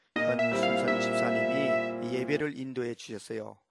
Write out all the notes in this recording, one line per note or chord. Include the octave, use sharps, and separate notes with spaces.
A#2 D#5
E5
G3 C4 E4
F5
A#2 E5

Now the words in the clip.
현순선 집사님이 예배를 인도해 주셨어요.